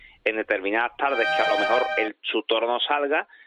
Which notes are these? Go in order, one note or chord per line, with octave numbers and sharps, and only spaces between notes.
D#5 G5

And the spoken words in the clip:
En determinadas tardes que a lo mejor el su toro no salga,